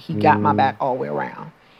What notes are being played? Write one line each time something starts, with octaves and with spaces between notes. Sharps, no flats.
G#2